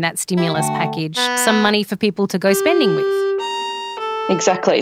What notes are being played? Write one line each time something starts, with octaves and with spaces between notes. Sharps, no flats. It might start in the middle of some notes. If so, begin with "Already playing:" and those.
E4 G4
D3 A3 F#4 F#5 G5 A5
B3
G4
A#5
A4